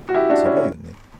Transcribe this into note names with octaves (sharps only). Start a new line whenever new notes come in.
F#4
E4 G4
D4 F#4
C#4 E4
C#4